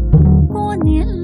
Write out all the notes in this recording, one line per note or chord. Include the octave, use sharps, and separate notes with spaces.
D#2 D3 E3
F#3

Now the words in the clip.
过年